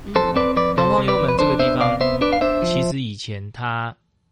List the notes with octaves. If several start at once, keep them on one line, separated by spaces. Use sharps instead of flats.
F2 A4 C5
C4 B4 D5
F2 B4 D5
C3 A4 C5
C3
B4 D5
F2
B4
D4 A4 C5
B3 C5 E5
C3 D5 F5
B3 C5 E5
D4 B4 D5
F5
D4 C5 E5
F3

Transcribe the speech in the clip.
嗯。哦，那忘忧门这个地方，其实以前它